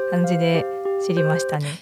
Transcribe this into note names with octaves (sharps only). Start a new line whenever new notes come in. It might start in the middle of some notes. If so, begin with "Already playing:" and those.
Already playing: G4 C5
F5
G4
G4
C5